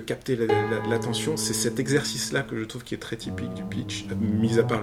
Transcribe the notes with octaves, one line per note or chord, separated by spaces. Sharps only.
A2 G#4
F#2
G#2
G2
B2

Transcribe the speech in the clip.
capter l'attention. c'est cet exercice-là que je trouve qui est très typique du pitch, mis à part